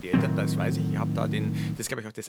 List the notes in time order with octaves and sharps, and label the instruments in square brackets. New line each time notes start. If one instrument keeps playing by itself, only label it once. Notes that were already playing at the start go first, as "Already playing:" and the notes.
[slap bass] A2 D#3 F#3 C4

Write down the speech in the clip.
Die Eltern, das weiß ich, ich habe da den, das ist glaube ich auch das